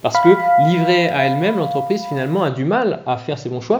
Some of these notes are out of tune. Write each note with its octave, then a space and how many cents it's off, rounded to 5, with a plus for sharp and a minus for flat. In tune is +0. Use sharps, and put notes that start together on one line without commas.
F5 +0 B5 +0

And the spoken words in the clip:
Parce que livrée à elle-même, l'entreprise finalement a du mal à faire ses bons choix